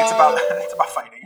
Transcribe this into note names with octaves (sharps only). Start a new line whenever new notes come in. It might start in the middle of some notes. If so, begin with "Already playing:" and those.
Already playing: A3
C5
B4
D5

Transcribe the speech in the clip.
It's about it's about fighting.